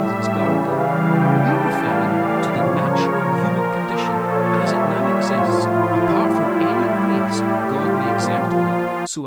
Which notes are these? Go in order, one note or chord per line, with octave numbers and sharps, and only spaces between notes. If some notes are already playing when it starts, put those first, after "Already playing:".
Already playing: A2 G3 E5
C#3 E3 G3
F5
C#3 E3 G3 G5
A5
A2 E3 G3 F5
D5
C#3 F3 C#5
A#4
A#2 F3
A#2 F3 A4
C#5
A#2 G3 E5
C#5
A2 F3 F4
E4
A2 G3 E4
F4
A2 G3 E4
A2 G3 G4
F4
A#2 F3 F4
F4